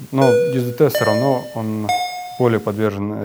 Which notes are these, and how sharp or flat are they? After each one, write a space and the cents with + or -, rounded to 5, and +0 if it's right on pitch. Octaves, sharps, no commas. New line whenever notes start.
B4 -25
D5 +35
F#5 -45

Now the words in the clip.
но USDT все равно он более подвержен